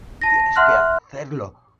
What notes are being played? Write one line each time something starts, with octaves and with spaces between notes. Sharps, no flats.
A5 A#6
E5 F#5 C6 F6 F#6